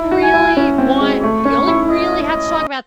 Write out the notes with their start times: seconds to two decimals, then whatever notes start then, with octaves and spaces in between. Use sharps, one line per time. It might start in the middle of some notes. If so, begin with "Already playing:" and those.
Already playing: E4
0.11 F#4
0.23 G#5
0.34 E4
0.57 C#4
0.78 C4
1.01 G#3
1.22 A3 C#6
1.45 C#4
1.67 E4
1.89 D#5
2.23 D#5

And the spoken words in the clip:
really want, you only really have to talk about